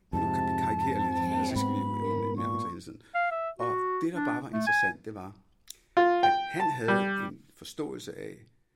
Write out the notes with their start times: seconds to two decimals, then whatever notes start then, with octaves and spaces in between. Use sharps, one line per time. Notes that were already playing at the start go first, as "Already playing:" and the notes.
0.13 F2 G#2 C3 A5
0.77 C4
1.56 G#2 B3 B5
2.01 A#4
2.37 A#2 C#6
3.14 F5
3.31 E5
3.59 F#4
4.13 D4
4.53 A3
4.67 G#5
5.97 F4
6.23 G5
6.60 A5
6.88 G3